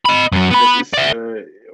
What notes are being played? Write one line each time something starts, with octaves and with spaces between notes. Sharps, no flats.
D#5 B5
F#2 F#3
B3 B5
D5 E5